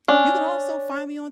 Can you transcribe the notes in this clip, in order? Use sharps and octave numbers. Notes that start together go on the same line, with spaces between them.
C#4 D4